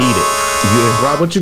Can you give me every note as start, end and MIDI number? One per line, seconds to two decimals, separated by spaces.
0.01 1.19 56
0.01 1.19 57
0.01 1.19 73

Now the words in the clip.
eat it. Yeah, Rob, what you